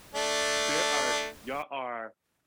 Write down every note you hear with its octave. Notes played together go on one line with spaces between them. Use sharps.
A3 D4